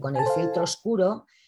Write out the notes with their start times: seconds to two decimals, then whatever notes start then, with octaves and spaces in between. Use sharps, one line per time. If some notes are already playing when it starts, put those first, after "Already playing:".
0.15 G#5
0.19 A5
0.23 A4
0.26 C5
0.30 F5